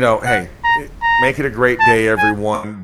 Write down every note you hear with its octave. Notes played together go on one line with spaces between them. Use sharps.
F#5
A#5
A#5
A5
G#5